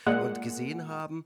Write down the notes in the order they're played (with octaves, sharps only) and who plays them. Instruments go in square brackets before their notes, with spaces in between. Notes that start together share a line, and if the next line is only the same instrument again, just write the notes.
[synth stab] A#2 G#3 F#5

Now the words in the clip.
und gesehen haben.